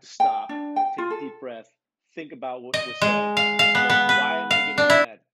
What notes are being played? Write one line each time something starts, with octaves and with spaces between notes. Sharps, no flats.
G5
D4
G5
F4
A4
D#5
G#3
F5
F5
B3
B3
B4
F5
D4
E4